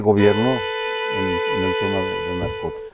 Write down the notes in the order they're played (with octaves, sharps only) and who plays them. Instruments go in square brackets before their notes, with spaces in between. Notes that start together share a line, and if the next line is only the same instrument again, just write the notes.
[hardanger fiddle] A4 B4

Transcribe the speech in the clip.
gobierno en, el tema de, de narcóticos.